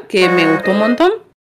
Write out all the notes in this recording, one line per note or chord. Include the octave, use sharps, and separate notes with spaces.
D3 F3 G3 G#3 D#4 F#4
C2 D3 C5 D#5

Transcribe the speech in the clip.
que me gustó un montón.